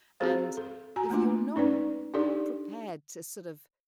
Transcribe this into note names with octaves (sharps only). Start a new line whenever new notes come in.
C4 F#4 G#4 A4 C5 F5
A4
F#4 G#5 A#5
A3 A#3 D4 F4
C#4 D#4 B4 D5
D4 D#4 G4 A4 D5